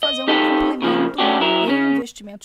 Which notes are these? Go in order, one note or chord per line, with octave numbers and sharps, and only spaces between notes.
D#5
D#4 G4 A4 D#5
C#3 F3 A#3
A3 C#4 D4 F#4 G4
F#3 E4 A#4
C#3 C#4